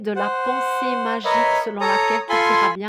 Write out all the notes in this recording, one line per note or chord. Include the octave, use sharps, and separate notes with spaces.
C5 F#5
A#4 B4 C#5 D#5 E5 B5
A4 C#5 A#5 D#6
F4 A4 G#5 B5 C6